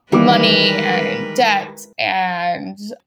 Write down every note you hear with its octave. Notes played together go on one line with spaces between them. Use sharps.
D#3 E3 G3 G#3 A#4 B4 D6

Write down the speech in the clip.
money and debt and